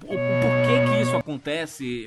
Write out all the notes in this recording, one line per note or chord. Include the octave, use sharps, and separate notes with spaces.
B2 C#5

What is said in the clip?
O, o porquê que isso acontece?